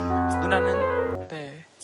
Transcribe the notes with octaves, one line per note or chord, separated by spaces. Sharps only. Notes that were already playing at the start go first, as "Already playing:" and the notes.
Already playing: F2
F#4
B4
C#5
C5
B4
A#4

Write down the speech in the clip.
누나는 네,